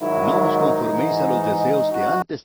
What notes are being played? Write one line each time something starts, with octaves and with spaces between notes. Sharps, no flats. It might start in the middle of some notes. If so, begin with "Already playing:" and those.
Already playing: G#2 D#3 F#3 E4
D#4
G#2 E3
D#4
F#2 F#4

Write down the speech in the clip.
no os conforméis a los deseos que antes